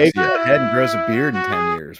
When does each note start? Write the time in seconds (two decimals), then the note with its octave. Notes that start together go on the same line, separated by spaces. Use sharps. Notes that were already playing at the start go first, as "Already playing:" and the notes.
0.16 F#4
0.35 E4
1.14 F#4
1.33 F#4
1.53 G#4